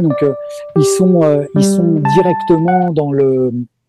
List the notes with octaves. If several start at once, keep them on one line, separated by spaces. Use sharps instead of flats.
D5
G4
G3
A5
F#5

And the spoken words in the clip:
Donc ils sont ils sont directement dans le